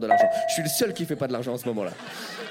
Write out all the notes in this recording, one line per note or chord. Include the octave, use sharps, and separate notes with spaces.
F5
E5